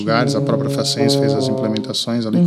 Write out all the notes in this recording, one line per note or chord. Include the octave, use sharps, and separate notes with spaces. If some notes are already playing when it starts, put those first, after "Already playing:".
C#3
C#3
C3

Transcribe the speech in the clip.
lugares. A própria Facens fez as implementações ali uhum.